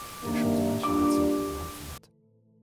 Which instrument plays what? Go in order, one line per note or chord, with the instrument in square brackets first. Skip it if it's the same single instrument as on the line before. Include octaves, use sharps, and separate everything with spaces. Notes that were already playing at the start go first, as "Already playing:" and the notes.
Already playing: [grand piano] D6
[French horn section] C3 D#3 A#3 D4
[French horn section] A#2 G3 D4 [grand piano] D6